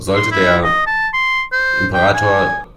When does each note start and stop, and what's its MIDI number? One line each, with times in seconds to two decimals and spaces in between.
0.15 0.29 84
0.31 0.58 64
0.64 0.85 75
0.86 1.08 81
1.14 1.43 84
1.52 1.87 72
1.93 2.09 79
2.14 2.62 80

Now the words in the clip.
sollte der Imperator